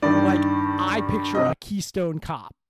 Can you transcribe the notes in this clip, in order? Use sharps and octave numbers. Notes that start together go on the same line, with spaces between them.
G2 D#3 D5
C3 D#5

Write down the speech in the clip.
like I picture a Keystone cop